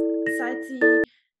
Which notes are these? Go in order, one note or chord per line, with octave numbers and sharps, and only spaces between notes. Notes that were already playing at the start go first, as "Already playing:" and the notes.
Already playing: E4 A4 D5
A#6
E4 A4 D5 A6